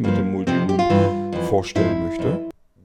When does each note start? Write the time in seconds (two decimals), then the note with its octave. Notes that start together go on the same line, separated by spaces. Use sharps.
0.04 G2 F3 A#3
0.47 F2 C3 F3 C4
0.69 G4
0.79 F4
0.90 G2 E3
1.32 F2 E3
1.75 G#2 F3 E4
2.19 F2 E3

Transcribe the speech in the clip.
mit dem Multiroom vorstellen möchte.